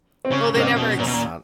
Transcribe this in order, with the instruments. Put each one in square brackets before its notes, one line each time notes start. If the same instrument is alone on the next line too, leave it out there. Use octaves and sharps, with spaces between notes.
[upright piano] C4
[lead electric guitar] C#3 [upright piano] C#4
[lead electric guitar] C3
B2
A#2
B2
A#2